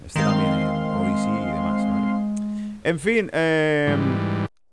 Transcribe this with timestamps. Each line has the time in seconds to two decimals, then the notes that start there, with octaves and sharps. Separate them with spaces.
0.16 D#3 G#3 C4 F5 C6
3.87 G#2 E3 G3